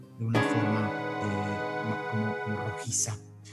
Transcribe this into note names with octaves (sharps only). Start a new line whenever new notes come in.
D#3 G#3 C#4 D4 G#4 B4 F#5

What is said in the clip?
de una forma eh, como, como rojiza.